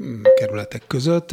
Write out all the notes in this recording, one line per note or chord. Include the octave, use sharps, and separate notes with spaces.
C5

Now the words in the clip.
kerületek között.